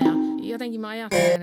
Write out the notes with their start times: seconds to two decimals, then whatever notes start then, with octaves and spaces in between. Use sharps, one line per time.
0.01 C4 D#4
1.12 E3 F3 G3